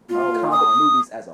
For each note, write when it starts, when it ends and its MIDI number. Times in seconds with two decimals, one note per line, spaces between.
0.10 0.50 65
0.52 0.99 87